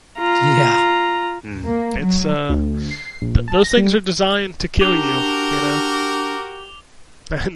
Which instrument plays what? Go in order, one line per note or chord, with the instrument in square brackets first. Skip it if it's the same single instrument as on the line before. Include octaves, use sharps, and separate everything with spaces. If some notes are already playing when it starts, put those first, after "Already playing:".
[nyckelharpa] F4 A#5
[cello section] A#3
F#3
[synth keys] D2
C7
A#1
A5
A#6
G3
[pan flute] D4 [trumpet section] F#4 A#4 [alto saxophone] G4 [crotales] D6 F7 G7